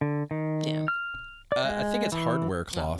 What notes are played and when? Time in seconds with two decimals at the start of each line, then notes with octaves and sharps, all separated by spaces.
0.01 D3
0.31 D#3
0.88 F6
1.52 D5
1.64 G#3
2.12 E3